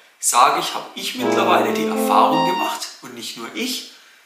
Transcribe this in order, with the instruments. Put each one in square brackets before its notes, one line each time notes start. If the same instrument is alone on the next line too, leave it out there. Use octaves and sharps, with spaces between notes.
[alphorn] A#2 [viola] G#3 E4
[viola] A3
[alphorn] C4
[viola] A#5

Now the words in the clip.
sage ich, habe ich mittlerweile die Erfahrung gemacht und nicht nur ich,